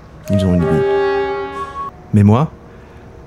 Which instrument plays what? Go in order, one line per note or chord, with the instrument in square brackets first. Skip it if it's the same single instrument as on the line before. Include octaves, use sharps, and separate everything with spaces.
[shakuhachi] D#5
[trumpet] C#4 [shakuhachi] G4
[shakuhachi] C#6